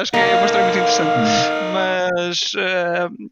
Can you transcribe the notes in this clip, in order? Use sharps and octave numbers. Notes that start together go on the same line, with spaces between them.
A#3 D#4 A4 F5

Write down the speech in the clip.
Acho que é uma história muito interessante. Mas eh,